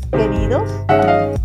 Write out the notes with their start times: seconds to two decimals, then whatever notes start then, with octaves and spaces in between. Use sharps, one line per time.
0.13 C3 D#3 G#3 C4
0.89 D#3 G#3 C#4 E5 F#5
0.99 F#5
1.08 D#5 F5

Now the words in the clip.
queridos